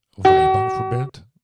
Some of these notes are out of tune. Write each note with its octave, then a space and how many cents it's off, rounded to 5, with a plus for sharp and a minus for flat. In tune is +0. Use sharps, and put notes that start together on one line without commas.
F#4 +45